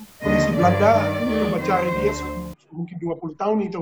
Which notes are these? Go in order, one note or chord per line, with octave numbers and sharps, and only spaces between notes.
D#2 D3 D#5
G2 D3 D5
G2 D#3
D#2 D#3
F2 D#3 C5
D2 D3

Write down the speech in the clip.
polisi Belanda mm-hmm. coba cari dia mungkin 20 tahun itu.